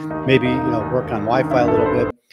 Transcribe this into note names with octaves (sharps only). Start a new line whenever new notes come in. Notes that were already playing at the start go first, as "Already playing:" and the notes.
Already playing: D#3
D#2 D#4
E1 D#4
E1 D#4
D#3
D#2
E1
E1
D#3
G2 E4
A1 A4
B4
C5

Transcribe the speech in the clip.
maybe you know work on wi-fi a little bit